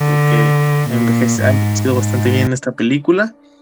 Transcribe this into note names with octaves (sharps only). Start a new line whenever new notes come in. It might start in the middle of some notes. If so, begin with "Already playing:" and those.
Already playing: D3
A#2
G#2
G#2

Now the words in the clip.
Creo que ha envejecido bastante bien esta película.